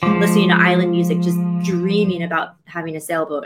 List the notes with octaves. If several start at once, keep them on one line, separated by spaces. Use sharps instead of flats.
F3 G#3 D6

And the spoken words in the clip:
listening to island music just dreaming about having a sailboat.